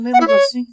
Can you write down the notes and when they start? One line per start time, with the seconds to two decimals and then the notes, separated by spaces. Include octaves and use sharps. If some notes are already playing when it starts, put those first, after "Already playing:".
0.13 F#5
0.20 E4
0.27 C#5